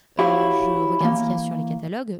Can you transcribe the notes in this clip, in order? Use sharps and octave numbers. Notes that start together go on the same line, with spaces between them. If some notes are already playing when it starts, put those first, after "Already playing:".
E4 F#4 G4 C#5 E5 F5
E3 A#3